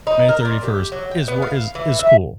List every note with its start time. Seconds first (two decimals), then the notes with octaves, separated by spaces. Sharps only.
0.07 D#4
0.29 A#4
0.45 A#2
0.64 G4
0.92 F#3
1.11 G5
1.28 B3
1.42 F5
1.75 E3
1.99 E5